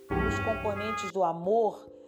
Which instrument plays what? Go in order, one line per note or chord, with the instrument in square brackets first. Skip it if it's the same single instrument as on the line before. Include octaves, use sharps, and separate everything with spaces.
[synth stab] B1 E2 G2 [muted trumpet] C#4
[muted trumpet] G#4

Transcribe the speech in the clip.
nos componentes do amor